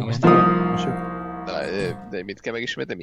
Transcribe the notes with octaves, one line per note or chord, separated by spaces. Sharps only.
C2 F3 A#3 D#4 F5 D#6